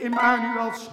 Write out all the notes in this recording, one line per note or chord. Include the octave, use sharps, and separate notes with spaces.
F5 F#5 A#5 B5